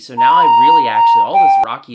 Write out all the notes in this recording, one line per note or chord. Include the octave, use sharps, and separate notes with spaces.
A#5
B5
A#5
A#5
G5